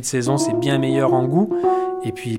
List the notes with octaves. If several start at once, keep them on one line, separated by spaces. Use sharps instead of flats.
D#4
E4
F4
E4
E4
F4
F4
F#4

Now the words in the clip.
de saison, c'est bien meilleur en goût. Et puis,